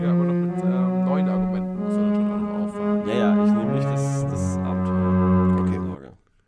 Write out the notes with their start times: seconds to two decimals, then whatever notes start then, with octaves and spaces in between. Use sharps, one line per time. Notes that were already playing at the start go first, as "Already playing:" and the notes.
Already playing: F3
0.54 F#3
1.79 G#3
2.42 G#3
2.73 G#3
3.04 G#3
3.66 C#3
4.28 F#2